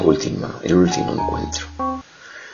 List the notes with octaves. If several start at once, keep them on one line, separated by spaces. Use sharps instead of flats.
G4 D#5
F#5 G#5
D#2 G#5 A#5
C4 C#6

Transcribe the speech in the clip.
última, el último encuentro.